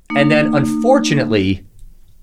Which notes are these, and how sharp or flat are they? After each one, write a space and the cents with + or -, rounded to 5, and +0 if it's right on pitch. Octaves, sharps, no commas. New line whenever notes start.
A#3 -30 D#4 -35